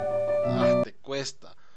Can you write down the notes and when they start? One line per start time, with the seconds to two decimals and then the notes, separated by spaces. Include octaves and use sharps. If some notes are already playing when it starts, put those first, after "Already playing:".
Already playing: A2 G3 D5 F#5
0.11 D5
0.28 D5
0.43 B2 F#3 E5
0.61 D5